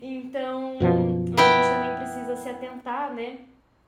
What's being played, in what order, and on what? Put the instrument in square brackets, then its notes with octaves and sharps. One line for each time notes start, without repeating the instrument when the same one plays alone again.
[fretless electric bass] F#2 B2 F3
[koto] B3 E4 G5